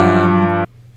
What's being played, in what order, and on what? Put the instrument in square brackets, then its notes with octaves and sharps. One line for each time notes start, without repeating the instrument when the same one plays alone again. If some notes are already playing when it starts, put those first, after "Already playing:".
Already playing: [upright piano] G2 F3 D6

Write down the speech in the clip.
um,